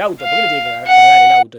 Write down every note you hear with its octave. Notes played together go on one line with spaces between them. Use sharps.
F5
F#5